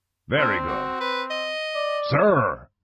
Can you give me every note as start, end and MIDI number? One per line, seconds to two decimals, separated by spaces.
0.38 1.52 60
0.38 0.58 62
0.67 0.95 66
1.00 1.22 71
1.30 1.99 75
1.76 2.21 74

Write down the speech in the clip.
Very good. Sir!